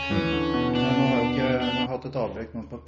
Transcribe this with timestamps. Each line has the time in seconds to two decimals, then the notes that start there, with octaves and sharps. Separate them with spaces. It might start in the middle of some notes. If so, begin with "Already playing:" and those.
Already playing: C#4
0.11 E3
0.32 D3
0.54 B2
0.75 B2 D4
1.62 D4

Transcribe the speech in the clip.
Mm. Eh, Nå har jeg jo ikke nå har jeg hatt et avbrekk nå på et